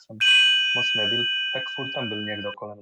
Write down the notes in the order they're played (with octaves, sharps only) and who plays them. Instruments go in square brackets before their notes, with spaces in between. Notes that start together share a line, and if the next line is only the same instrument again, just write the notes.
[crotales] G6 D#7 F#7